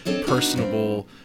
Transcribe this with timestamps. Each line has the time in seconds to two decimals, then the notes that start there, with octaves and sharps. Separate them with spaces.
0.05 C4 D4 A4 C#5 D#5
0.27 B3 D4 D#4 F4 F#4
0.56 G2 C4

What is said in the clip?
personable